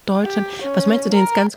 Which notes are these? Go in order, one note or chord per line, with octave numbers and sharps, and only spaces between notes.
G4
C#4
A#4